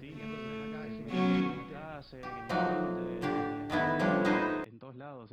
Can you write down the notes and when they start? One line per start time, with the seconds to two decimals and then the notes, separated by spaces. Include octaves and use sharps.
0.12 A3
1.09 F#3 B3 C#4
2.23 G4
2.49 F3 F#3 A3 A#3 D#4 F#4
3.21 A2 D3 G4 D5
3.70 D#3 A3 B3 E4
3.99 F3 G3 A3 C#4 D4 C#5
4.25 D#4 E4 F#4 A4 C5 D#5